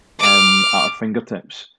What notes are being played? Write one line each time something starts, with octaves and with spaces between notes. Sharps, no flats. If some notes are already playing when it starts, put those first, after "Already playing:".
D6 F6